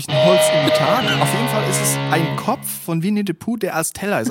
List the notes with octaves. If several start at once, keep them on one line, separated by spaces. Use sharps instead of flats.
D3 D#5
C#3 G#3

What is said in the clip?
ich, ein Holzimitat. auf jeden Fall ist es ein Kopf von Winnie the Pooh, der als Teller ist.